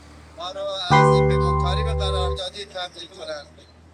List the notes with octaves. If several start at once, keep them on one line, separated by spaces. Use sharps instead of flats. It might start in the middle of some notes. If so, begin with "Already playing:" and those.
D2 G4 B4 C6